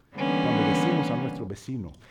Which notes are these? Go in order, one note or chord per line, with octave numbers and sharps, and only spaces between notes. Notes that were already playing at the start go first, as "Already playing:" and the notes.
D3 E3 G3 A#3 B3 C#4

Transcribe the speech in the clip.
Cuando decimos a nuestro vecino,